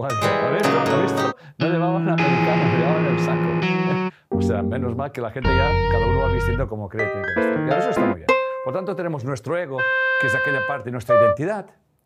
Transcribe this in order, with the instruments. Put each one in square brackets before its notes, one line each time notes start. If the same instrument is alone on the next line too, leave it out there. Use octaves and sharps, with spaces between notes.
[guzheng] D#5
E3 G3 G#3
A#2 C#3 F#3 D#4
A2 F#4
D#4 G4
[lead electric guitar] E3
[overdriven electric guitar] F3 G#4
F#3
[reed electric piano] F#2 A#3 G4
[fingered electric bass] F#1 F2 [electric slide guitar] A#4
[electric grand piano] G4 D#5 B6
G6 G#6
A#3 E4 A4 B4 C5
D#3
A4 D#5 F5
G#3 B3 C4 E4 F4
[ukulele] C5
[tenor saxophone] C5
[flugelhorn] D5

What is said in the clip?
Dije, ¿has visto? ¿Has visto? No llevaban americano, no llevaban el saco. ¿eh? O sea, menos mal que la gente ya, cada uno va vistiendo como cree que tiene que vestir. Bien, eso está muy bien. Por tanto, tenemos nuestro ego, que es aquella parte de nuestra identidad.